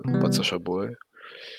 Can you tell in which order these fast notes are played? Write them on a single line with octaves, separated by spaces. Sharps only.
C3 B3 E3 G3